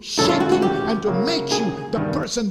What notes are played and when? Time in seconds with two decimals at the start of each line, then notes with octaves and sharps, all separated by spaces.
0.18 F#2 D#3 G#3 C#4 E4 A4
0.29 F4
0.40 F#4
0.52 F#4
0.62 G4
1.07 C#3 F#3 A#3
1.52 G#4
1.96 G2 D#3 G3 B3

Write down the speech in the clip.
shape you and to make you the person